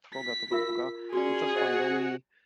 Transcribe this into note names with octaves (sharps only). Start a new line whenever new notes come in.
B6
F4 A#4 E5
C#4 F#4 G#4 D5
F#4 C5 D#5